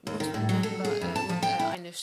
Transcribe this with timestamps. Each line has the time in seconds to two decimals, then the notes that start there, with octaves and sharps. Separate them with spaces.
0.07 D#2
0.20 D#3
0.34 A2
0.49 F#3
0.63 A4
0.85 G#4
1.01 F2
1.16 A5
1.29 F3
1.42 G5
1.60 E4